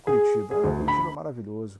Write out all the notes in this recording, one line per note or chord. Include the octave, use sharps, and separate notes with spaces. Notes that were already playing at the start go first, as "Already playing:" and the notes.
G#4
G#4
D2
B5